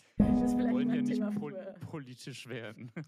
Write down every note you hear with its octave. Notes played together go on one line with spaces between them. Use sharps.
G#3 A3 B3